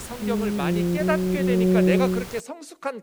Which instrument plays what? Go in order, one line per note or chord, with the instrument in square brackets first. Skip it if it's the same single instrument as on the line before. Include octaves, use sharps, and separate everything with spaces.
[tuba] G#3
F3
F#3
F#3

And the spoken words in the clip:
성경을 많이 깨닫게 되니까 내가 그렇게 성숙한